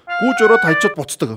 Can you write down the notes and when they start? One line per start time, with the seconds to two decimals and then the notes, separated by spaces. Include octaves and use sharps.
0.09 F5
0.38 F#5
0.67 D5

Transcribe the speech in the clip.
Гүүж ороод хайчаад буцдаг.